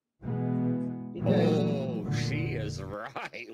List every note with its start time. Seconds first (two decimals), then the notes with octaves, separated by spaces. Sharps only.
0.22 B2 E3 G#3 B3
1.19 A#2 E3 F#3 G3 A3 B3
2.05 F1 A#2 D3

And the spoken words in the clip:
Because Oh, she is right.